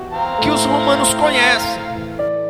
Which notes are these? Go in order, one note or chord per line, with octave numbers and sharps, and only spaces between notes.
C4 F5 A#5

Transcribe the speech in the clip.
que os romanos conhecem